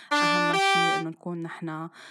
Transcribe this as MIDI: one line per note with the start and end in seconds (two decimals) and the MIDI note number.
0.12 0.53 62
0.54 0.99 67